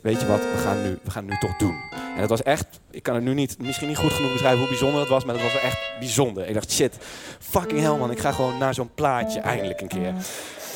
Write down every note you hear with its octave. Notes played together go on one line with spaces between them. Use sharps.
A3 B3 A#4 C5
G4 G#5 C7
C4 A4 B4 F5 F#5
F5
B4 F6
C#5 E5
A3 A4
A#4 G5
A3
D3
D5
F#3